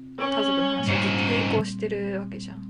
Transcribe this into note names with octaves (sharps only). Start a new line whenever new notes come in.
C#4
G#2 C#3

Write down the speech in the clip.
家族の話がずっと並行してるわけじゃん。